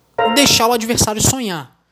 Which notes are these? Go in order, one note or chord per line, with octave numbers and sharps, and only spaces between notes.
A4 C5 F5 A#5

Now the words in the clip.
deixar o adversário sonhar.